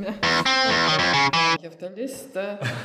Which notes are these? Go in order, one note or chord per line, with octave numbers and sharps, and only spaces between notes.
E2
C4
E2
D#3
F2
C#3
E3